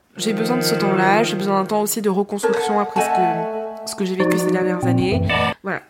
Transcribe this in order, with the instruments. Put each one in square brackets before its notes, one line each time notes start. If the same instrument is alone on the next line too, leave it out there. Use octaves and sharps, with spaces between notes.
[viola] D#3 F3
[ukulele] A4 A#4 C#5
F#5
[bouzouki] A3 E5 F#5 [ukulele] D#5 G#5 A5
[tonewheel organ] F3 D#4 F#4 D5
A#2 C4
F#2 E3 A3
D5 D#5 F#5 A5 B5 D6